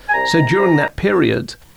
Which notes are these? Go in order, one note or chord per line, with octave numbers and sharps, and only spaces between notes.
G#5
C2 A#5
C3 D#3 G#3 C4
C3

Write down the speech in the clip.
So during that period,